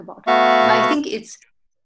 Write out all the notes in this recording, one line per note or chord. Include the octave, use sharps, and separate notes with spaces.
A3 B3 F#4 E5 F5 C#6